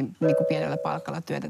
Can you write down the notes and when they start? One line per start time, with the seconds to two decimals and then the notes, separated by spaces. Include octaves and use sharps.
0.22 B4 C#5 D#5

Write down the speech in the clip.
niin kuin pienellä palkalla työtä